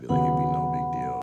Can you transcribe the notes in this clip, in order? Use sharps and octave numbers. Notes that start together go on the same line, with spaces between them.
D#2 C#3 F#3 B3 F#5 B5